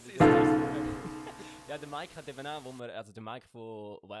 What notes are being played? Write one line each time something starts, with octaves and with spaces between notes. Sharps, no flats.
B1 G#2 C#3 F4 A4